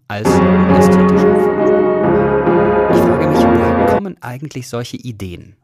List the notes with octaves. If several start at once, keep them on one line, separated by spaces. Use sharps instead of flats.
F2 C#3 F#3 C#4 G#4
F2 C#3 F#3 C#4 G#4
C#3 G#3 D#4 F#4
C#3 G#3 D#4 F#4
C#2 C#3 F3 G#3
C#2 C#3 F3 G#3
F2 F3 A#3 C#4 F4
F2 F3 A#3 C#4 F4
B2 G#3 B3